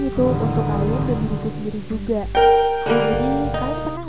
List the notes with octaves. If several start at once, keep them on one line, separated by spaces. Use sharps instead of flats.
A1 E2 D3 D#3 G3
A#4 G5
D3 G3 A#3
D#4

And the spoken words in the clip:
gitu untuk kalian dan diriku sendiri juga. Jadi kalian pernah